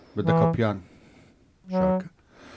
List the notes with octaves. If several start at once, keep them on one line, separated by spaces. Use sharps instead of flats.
E3
F#3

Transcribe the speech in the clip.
ve de kapayan şarkı.